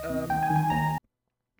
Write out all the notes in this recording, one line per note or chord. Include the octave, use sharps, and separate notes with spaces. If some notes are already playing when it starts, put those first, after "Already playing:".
Already playing: C#2 D#5
C3
D#2 G5
G#5
D#3
G#5
D#2 A#5